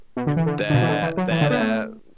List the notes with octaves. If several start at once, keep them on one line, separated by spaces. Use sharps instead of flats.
B2
D3
E3
D3
D3
B2
E3
D3
E3
F#3
E3
D3
B3
A3